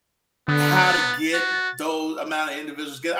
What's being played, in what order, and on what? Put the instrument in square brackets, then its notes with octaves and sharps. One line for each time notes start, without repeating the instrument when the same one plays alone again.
[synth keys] D3 [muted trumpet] B3
[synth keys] A6
[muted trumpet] F#4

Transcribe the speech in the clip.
how to get those amount of individuals get.